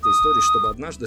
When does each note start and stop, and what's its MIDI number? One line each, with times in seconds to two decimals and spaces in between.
0.03 0.68 87